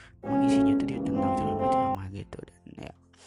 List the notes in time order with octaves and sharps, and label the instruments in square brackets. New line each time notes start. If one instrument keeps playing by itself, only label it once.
[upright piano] C#2 [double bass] C#4
[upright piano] C#3 F#3 A3
E1
D#2 C#3 E3
[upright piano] G#1 [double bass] C4
[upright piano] G#2 D#3 A3
[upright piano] C3 [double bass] C4